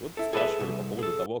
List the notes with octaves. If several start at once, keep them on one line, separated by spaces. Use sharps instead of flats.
E4 A4
G#4 A4 B4 D#5 E5 G#5
C2
G#4 A4